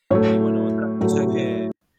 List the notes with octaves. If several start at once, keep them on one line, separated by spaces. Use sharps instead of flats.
A2 F#3 A3 C#5
A2 F#3 A3